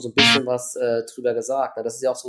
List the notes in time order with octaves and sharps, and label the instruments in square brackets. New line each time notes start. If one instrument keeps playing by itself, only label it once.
[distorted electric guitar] A#2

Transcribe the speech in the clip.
so ein bisschen was äh, drüber gesagt. Ne? Das ist ja auch so